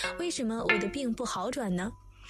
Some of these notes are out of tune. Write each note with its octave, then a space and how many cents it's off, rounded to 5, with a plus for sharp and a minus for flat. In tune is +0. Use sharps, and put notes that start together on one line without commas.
F#3 +0 C#5 -45
F4 +0 A4 +25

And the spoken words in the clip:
为什么我的病不好转呢？”